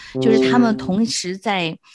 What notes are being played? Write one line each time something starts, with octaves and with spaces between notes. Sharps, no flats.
C3